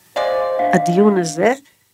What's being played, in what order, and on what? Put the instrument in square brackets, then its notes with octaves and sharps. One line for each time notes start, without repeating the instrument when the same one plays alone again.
[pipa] G#3 D5 [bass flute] C5 [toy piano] F5
[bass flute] D4 [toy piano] F5